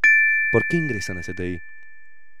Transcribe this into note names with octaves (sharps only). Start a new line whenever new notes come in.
A6 D7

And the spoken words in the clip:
¿Por qué ingresan a CTI?